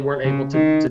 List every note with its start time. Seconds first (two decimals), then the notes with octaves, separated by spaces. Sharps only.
0.24 C#3
0.53 D#3